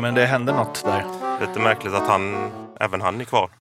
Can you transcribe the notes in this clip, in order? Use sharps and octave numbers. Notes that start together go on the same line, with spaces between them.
A3 C4
A#2
F#3 A3 D4
D3
G3 D4 F#4
F#3
C4 G4
F#3
A#3 F#4
D3
A3 D#4 F#4
G3
A#3 F#4
A2